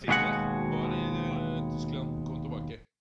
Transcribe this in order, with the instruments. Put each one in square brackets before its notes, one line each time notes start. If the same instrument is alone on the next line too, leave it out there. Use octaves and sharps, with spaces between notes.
[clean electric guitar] D#2 B2 G#3 A#3 F#4 F#5